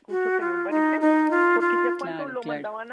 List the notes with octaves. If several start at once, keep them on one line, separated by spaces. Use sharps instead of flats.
F#4
F4
D#4
D#4
F4
F4